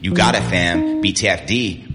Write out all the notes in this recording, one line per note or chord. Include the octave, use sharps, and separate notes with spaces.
F3
A#1
D#4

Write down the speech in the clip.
You got it fam. BTFD.